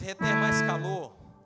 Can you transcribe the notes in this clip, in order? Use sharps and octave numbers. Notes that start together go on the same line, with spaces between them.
D3 A3 E4